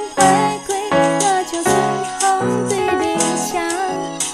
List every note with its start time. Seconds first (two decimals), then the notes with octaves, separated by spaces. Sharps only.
0.17 C#3 F#3 C#4 C#5
0.91 E3 C#4 C#5
1.66 C#3 G#3 C#4 F#4
2.40 B2 F#3 B3
2.78 G#4
2.88 F#4
2.99 G#4
3.15 E3 G#3 B3
3.51 G#4
3.89 E3 C#4